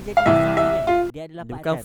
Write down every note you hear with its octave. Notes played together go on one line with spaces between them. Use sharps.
F5
C2 C3 E3 G3 E5
E5
F4